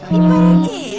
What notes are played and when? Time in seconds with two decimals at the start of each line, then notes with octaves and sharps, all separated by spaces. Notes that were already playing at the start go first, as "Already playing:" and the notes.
0.11 F3 D#4
0.36 F3